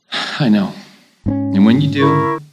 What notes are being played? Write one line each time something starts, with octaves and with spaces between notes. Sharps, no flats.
G#2 C4 C#4
E4 A#4 C#6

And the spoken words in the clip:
I know. And when you do,